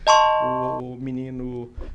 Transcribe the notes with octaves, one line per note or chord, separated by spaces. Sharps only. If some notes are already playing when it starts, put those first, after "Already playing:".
D#5 A5 C6 C#6